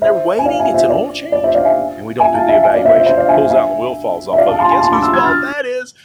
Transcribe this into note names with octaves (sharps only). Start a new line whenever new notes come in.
C5 E5
G#5
D5 F5
E5 G#5
C5 E5
D5
D5
C5 E5
D5 F5
E5 G#5
E5 G#5
F5 A5
E5 G#5
E5 G#5
D5 F5
C5 E5
C5 E5
C5 E5
D5 F5
E5 G#5
F5
E5 G#5
E5
D5 F5
F5 A5
A5 C6
G#5 B5
A5 C6
B5 D6
C6 E6
E6 G#6
F6 A6